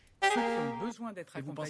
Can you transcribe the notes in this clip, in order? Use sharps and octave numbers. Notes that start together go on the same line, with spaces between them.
G4
G#4
A#3